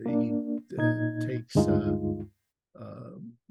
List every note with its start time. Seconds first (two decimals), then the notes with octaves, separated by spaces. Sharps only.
0.06 A#3 D4
0.77 A#2 D#4 G#6
1.55 D2 G2 G#3 D#4 F4